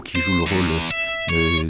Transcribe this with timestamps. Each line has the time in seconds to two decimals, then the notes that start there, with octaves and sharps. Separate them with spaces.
0.15 C5
0.46 E2
0.91 E5
1.29 C#5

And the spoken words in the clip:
qui joue le rôle euh,